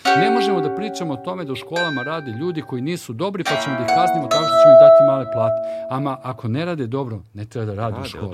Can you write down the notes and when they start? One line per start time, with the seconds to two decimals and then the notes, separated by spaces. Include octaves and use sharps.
0.05 C#4 G4 F#5
1.76 G5
3.46 A#3 C#4 E4 G5
3.88 F#5
4.31 E5